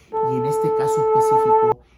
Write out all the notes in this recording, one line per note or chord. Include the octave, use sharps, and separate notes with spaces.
A4